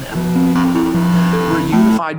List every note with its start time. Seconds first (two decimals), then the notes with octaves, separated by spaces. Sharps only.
0.11 A2
0.15 B2 F3
0.36 C4
0.55 G2 C4
0.64 F2
0.75 F2 E4
0.85 F2
0.94 G2 F3
1.14 F3
1.33 A4
1.53 F3
1.72 A2 A3